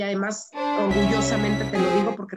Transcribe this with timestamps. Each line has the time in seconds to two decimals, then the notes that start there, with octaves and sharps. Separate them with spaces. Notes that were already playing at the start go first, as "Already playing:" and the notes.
0.56 D4 C5
0.90 C2 C#4 E5 B6
1.75 F3 C4 G#4